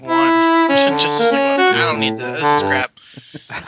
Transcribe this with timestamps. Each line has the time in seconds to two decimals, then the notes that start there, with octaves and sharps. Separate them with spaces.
0.06 E4
0.69 C#4
0.90 D3
1.19 A#3
1.32 C#4
1.58 F#4
1.73 A#2
1.93 A2
2.20 B2
2.38 D3
2.60 G2